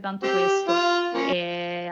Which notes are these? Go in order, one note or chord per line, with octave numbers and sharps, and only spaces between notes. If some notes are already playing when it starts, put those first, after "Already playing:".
C4 G4
F4
F3 A#3 C#4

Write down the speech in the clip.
tanto questo. E